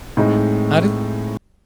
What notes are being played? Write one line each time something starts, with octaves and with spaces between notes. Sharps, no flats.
A2 G#3 C4 D#4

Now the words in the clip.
හරි